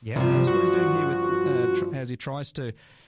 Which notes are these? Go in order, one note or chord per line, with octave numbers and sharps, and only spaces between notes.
G2 C3 F3
F#4